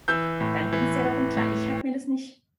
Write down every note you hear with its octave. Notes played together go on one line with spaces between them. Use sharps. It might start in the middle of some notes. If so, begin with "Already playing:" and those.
E3 E6 G6
A2
E3
E3
A2